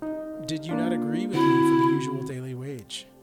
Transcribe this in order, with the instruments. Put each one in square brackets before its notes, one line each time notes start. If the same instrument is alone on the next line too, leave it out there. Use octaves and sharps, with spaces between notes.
[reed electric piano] D#4
A#3 D4 F4
[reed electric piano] D3 C4 F#4 [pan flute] E4